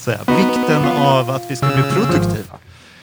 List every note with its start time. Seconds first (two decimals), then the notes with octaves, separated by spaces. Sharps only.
0.28 B3 D#4 F#4 B4
0.84 F4
1.62 C#3 E6
2.09 G#1 F3